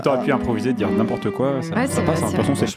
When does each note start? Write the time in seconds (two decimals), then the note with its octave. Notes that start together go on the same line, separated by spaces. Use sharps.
0.17 G#3 B3
0.77 G3 A3 C#4 D#4 G4
1.07 G4
1.42 E3
1.89 F#2 C3 D#3 F4 B4 D5
2.33 G#2 F3 D4 F4 F#4